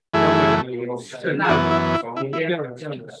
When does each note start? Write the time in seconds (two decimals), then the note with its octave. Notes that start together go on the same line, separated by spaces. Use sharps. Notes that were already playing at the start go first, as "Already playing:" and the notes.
0.14 F#2 E3 A3 E4 G#4
1.45 G#4
1.49 F#2 E3 B3 D4 F#4
1.71 E4
1.94 E4
2.17 E4
2.33 E4